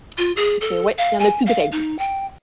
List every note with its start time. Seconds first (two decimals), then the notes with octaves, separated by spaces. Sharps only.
0.18 F4
0.36 G#4
0.61 A4
0.98 F5
1.19 G#5
1.46 F5
1.72 D#4
1.99 G5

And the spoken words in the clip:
Donc, oui, il n'y en a plus de règles.